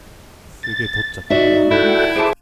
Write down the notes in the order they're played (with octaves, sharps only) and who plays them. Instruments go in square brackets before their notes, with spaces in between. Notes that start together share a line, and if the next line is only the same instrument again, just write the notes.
[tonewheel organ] A6
[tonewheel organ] G#2 D#4 [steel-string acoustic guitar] F#4 D5 [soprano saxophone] E5
[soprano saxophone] E4 [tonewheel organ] A4 F#5 G5
[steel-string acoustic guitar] G#4 A5 [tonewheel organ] C5 D6